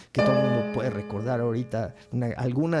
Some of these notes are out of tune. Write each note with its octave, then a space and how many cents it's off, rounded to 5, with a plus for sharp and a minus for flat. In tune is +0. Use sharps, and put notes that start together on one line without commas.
G#3 +10 D5 +25